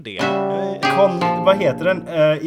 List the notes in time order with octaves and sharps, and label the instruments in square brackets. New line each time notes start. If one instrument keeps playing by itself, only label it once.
[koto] C#3 F#4 E5 [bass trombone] G3
[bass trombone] C#3 [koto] G4 G#4
[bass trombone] A#1 [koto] F3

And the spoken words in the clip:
det. Jag är... Kon, vad heter den? Eh,